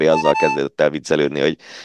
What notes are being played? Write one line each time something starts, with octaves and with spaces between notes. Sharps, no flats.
A5
A#5
A5